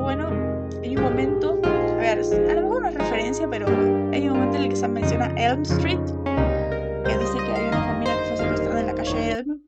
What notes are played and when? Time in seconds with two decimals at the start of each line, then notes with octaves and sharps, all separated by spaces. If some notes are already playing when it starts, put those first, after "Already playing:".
Already playing: F2 C3 D#3 G#3 D#5
0.28 F2 C3 D#3 G#3
0.96 A#1 G#2 F3 G#3 G4
1.63 A#1 G#2 F3 G#3 F4
2.31 G#1 G#2 F3 G#3
2.99 G#1 G#2 F3 G#3 D#4
3.67 G2 G3 A#3 G4
4.34 G2 G3 A#3 F4
5.02 F2 C#3 F3 D#4
5.69 F2 C#3 F3
6.26 C#4
6.37 C#2 C3 G3 A#3 D#4
6.72 A#4
7.04 C#2 C3 G3 A#3 C5
7.21 D#5
7.39 D#5
7.55 F5
7.72 G1 F2 D#3 A#3 D#5
8.06 C5
8.39 G1 F2 D#3 A#3 F5
9.07 G1 F2 D#3 C#5